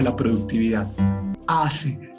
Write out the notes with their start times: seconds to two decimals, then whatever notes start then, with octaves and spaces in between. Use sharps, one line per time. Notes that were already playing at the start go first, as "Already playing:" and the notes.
Already playing: G2
0.98 G2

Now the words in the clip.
de la productividad hace